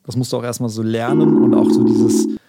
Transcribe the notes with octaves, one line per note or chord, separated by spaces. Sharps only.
A3 C4 C#4 D#4 F4 F#4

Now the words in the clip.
Das musst du auch erstmal so lernen und auch so dieses